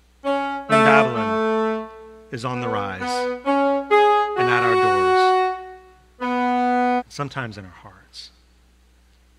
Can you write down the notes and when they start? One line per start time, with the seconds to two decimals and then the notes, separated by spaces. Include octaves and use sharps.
0.24 C#4
0.70 A3
1.16 A3
2.54 B3
2.99 B3
3.46 C#4
3.91 G#4
4.37 F#4
6.20 B3